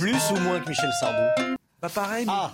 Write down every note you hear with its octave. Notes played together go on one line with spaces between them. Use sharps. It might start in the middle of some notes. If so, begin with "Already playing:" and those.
D#3 A4 A5
B3 F4 C5
F#5
F5
D#4 E5
C4 F4